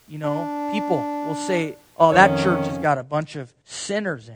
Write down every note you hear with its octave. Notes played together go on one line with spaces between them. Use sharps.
D4
F2 D#3 C#4 C#5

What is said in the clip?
You know, people will say, oh, that church has got a bunch of sinners in